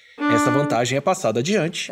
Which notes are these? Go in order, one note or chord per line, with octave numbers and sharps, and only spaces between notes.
D4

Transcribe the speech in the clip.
essa vantagem é passada adiante.